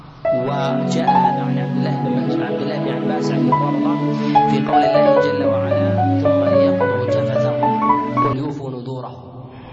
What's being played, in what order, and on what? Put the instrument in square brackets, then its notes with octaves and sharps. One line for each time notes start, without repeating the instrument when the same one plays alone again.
[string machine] C#3 F#3 B3 [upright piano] E5
[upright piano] G#5
A5
G#5
[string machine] D3 G#3 B3 E4
[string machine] D3 A3 D4 [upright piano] B5
[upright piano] G#5
F#5
E5
D5
C#5
[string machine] G#2 F#3 C#4 [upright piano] B4
[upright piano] C#5
D5
F#5
D5
D5
C#5
[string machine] B2 A3 D4 [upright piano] B4
[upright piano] C#5
D5
A5
C#6
B5
C#6